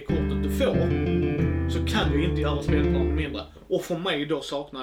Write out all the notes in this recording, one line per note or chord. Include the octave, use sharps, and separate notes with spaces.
D2 D3 G3
E2 C3 F3
D3
F3
D3
E2 C3 E3
D2 D3
D2 D3 F3
F3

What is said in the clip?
kortet du får. Så kan jag inte göra spelplanen mindre. Och för mig då saknar